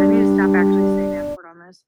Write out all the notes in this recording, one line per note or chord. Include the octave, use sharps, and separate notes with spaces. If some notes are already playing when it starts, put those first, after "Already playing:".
Already playing: G3 D4